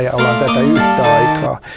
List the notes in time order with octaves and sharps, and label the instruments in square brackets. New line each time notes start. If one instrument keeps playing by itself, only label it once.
[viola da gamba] A3 [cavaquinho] A#4 D5 F5 C6
[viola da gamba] A#3 [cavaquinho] A#4 D#5 A#5 D6
[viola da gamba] G3 [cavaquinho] A4 D5 F5
[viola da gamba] D#3 [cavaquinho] D#4 A4 D5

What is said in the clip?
ja ollaan tätä yhtä aikaa,